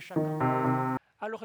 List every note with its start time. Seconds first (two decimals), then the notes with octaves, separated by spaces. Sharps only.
0.16 D#3
0.40 C3
0.64 C3